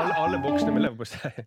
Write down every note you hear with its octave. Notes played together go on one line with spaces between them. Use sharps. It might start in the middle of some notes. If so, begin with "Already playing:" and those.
G#5
F#2
D4
A3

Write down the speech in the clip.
alle, alle boksene med leverpostei.